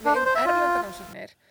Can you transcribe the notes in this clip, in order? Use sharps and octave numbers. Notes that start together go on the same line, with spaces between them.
D4
C5
C5
E5
F4